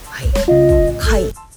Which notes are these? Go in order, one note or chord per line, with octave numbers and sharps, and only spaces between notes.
C#5
C#3 F4 D#5
A1
A4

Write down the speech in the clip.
はい貝